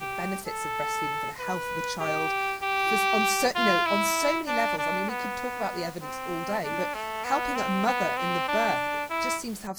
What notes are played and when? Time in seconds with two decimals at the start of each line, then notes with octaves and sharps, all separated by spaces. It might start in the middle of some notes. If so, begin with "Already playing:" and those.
Already playing: G4
0.47 A4
1.39 B4
2.01 G4
2.63 G4
3.55 F4
3.86 E4
4.47 D4
4.78 D4
5.09 B3
6.02 C4
6.63 D4
6.94 A3
7.25 B3
7.56 C4
7.87 B3
8.17 C4
8.48 D4
9.10 E4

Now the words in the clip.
the benefits of breastfeeding for the health of the child, for, on so you know on so many levels. I mean, we could talk about the evidence all day, but helping a mother in the birth it just seems to have